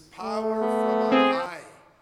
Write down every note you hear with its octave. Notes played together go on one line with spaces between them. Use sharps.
A3
B3
C4 G#4